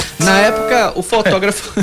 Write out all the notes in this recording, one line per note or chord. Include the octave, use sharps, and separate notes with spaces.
D3 A3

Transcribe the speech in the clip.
Na época, o fotógrafo.